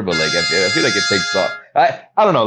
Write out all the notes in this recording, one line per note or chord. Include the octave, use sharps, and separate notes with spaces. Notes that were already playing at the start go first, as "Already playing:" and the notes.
G#4 F5